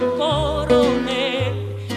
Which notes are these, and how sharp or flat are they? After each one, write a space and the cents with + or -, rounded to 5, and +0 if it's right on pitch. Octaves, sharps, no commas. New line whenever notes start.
B3 +15
B3 -15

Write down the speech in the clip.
coronel